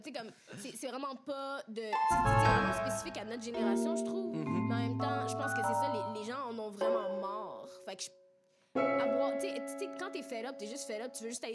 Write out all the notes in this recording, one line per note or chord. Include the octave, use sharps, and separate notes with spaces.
A5 C6
A#3 C4 F4
A2 A3 A4 C#5 G#5
G3 E4 D#5 G6
A#3 F4 G4 A#4 E5
A2 A3 C4
A4 E5 F#5 C#6 E6
G5 D#6 F#6
D5 A#5 B5 E6
F#4 C#5
C#4 C#5 E5 E6 C#7